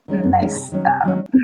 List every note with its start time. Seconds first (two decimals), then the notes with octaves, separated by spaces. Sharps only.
0.08 D#3 G#3 C#4
0.24 F#2
0.40 D#3 G#3 C#4
0.56 C3
0.72 D#3 F#3 C#4
0.87 C3
1.03 D#3 F#3 C#4